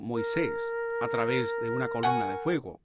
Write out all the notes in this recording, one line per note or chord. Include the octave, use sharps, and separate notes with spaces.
A#4
F#5 G#5 C#6